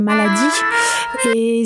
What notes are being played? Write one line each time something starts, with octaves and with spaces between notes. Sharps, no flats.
D4
E4
A4
A#4
C5